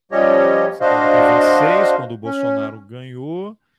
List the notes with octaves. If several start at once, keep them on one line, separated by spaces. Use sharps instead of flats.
F3 G3 C#4 G4 C#5 D#5
D4 F#4 C5 D#5 F5
C#4